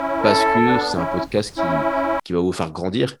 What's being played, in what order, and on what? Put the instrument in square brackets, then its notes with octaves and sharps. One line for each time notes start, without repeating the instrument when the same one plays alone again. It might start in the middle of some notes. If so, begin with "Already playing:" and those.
Already playing: [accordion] C#4 E4
[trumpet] A4
[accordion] B3 D4
C#4 E4
C#4 E4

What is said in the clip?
parce que c'est un podcast qui, qui va vous faire grandir.